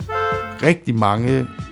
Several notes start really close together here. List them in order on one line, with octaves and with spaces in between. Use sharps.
A4 F5 C5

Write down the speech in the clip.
rigtig mange,